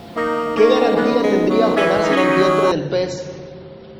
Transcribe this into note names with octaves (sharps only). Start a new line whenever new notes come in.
A#3 D#4
A#3 C#4
A#3 B3
G#3
F#3
E3 C#4
D#4
C#4
F#3 D#4
C#4